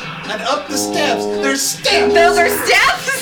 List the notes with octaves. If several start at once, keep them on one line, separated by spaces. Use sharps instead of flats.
G#2
E2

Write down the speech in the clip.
and up the steps. There's steps. Those are steps.